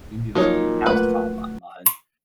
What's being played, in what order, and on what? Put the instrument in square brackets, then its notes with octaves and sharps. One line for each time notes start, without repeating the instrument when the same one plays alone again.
[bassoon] A#2 [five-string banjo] F3 D#4 C#5 [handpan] F#4
[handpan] F3 A3 F#5 [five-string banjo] B4 B5